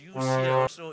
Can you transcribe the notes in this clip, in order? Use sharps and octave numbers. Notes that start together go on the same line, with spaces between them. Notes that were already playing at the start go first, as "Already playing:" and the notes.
C3